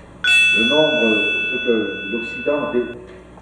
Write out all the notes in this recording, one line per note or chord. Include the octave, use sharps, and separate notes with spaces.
F#6 E7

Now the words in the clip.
le nombre, ce que l'Occident